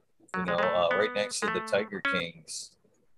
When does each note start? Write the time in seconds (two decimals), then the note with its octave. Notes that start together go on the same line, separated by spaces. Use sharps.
0.34 F#3
0.48 G#3
0.58 G#3
0.63 A3
0.91 B3
1.42 G#3
1.48 A3
2.05 C#4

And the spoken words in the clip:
You know, uh, right next to the Tiger Kings.